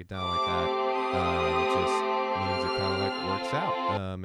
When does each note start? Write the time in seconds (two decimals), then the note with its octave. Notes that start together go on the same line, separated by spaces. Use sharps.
0.18 A3 C4 G4 D6
0.92 D#6
2.40 F6
3.13 C4 F4 A4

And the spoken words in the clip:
it down like that um, just means it kind of like works out um,